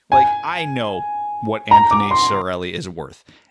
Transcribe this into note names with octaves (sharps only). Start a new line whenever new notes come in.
G#5
A#5
D6
C6